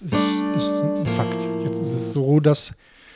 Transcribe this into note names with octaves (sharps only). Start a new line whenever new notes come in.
G3 A3 D4 D5
A2 F3 A#3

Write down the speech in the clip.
ist, ist ein Fakt. Jetzt ist es so, dass